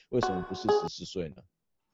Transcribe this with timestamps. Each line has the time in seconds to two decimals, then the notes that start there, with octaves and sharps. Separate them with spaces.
0.23 F#4
0.69 G#4